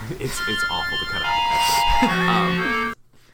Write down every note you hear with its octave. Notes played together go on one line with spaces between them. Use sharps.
C6 F6 A6
F5 G#5 A#5 B5
F3 F#4
A#3 A4 G6